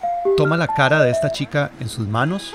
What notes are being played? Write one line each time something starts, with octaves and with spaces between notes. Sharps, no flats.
F5
G4
F6
A5
D#5
E5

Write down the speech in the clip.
toma la cara de esta chica en sus manos